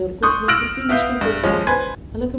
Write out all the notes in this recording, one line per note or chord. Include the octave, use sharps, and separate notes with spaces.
C6 C#6 D#6 F#6 G6
E6 F6 A#6 D7 F#7
B3 E5 F5 G6
G2
D#2 F3 G#3 C#4
B4 C5 G#5 C6 G#6